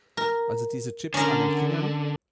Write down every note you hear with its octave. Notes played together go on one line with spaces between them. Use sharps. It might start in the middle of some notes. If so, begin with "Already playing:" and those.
A#4
D3 C#4 A#4